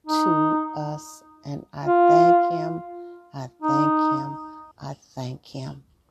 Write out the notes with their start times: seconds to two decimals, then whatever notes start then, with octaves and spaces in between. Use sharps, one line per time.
0.07 D#4
1.85 F4
3.62 D#4